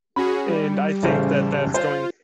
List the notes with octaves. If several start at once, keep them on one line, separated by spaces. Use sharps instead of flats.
C#4 F#4 G#4 B5
G3
A1 C#3 C5
F4 C5